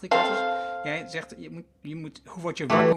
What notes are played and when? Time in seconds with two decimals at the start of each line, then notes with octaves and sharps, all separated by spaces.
0.11 C4 A4 F5
2.70 E3 A3 F#4 G4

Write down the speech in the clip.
die ik had. Dus jij zegt, je moet, je moet, hoe word je wakker?